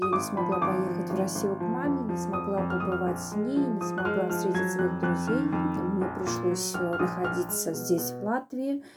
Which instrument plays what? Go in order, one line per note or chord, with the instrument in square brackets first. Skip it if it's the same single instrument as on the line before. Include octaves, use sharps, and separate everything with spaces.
[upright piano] D#6
G#1 D6
F3 B5
D#6
G#1 D6
F3
G#1
G#1
F3
F2
F3
F2 D#6
F2
F6
F2 D#6
F6
A#1
G#3
F3
F3 D#6
F#6
G#3 F6
F3 F6
F#3 G#6
F2 F#6
F2 F#6
D#3 F6
F2
F2
A#1
A#2
F#3
A#1 F6
F6
A#1 D#6
A#1 F6
G#3
B2
B2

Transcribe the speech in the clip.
я не смогла поехать в Россию к маме, не смогла побывать с ней, не смогла встретить своих друзей. Мне пришлось э, находиться здесь, в Латвии.